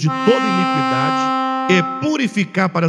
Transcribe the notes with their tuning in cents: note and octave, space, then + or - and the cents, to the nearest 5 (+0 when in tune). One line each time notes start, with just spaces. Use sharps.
C4 +5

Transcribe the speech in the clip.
de toda iniquidade e purificar para